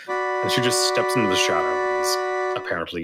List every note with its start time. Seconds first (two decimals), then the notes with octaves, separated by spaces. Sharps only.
0.08 F#4 D5 B5